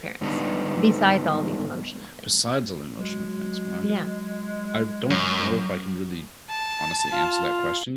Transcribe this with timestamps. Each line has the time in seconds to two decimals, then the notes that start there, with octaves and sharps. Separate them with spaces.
0.21 G#2 D3 G3 B3 D4 D#4
2.98 F#3 G#3
5.10 F#2
6.49 A5
7.12 F4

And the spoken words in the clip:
parents besides all these emotional things? Besides all the emotional things, Yeah. I don't know if I can really honestly answer that question